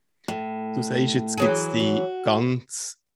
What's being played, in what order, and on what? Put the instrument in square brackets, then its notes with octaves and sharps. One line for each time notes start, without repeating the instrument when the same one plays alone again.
[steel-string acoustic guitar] A2
[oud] E3 F#3 G#4
[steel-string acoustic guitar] F#4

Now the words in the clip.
du sagst, jetzt gibt es die ganz